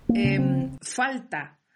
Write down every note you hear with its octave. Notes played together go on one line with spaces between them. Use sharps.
A#3
C#3
C4